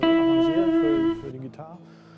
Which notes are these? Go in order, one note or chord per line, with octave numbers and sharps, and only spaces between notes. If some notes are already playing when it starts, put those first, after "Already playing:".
E4